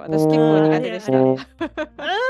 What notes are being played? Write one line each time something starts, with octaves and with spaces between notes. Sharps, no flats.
D#3
C3